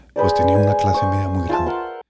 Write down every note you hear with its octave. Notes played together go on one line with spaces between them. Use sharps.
G#4 B4 C5 D5
C5 G#5
C5 C#6
F4 E5 A5
A#4 F#5 C6